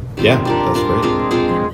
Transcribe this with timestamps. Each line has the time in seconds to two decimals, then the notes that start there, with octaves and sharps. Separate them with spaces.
0.17 D#3 G3 C4 F4
0.45 G3 D4 F4 A#4
0.74 G3 D4 F4 A#4
1.02 G#3 C4 F4 G#4
1.31 G#3 C4 F4 G#4